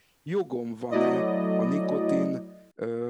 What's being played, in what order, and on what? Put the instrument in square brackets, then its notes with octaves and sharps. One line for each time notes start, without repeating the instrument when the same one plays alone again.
[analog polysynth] F#3 A3 E4 D5 D#5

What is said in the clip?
jogom van-e a nikotin